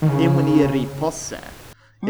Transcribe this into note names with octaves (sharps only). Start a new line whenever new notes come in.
D#3
C#3